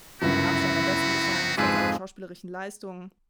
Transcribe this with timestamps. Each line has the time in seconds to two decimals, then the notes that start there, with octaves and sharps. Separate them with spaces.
0.22 G1 C#2 F#2 B3 C4 E4 F#4
1.57 F2 G#2 D4 G#4 B4 E6